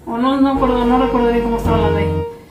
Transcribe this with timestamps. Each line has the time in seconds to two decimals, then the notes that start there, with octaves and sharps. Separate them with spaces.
0.56 G1 A#4
1.65 F2 D#3 A#4